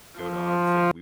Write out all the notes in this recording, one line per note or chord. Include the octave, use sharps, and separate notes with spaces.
F3